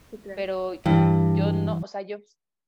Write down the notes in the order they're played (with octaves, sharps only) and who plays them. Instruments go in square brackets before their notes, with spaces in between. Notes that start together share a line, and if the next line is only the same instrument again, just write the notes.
[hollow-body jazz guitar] G2 [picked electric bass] E3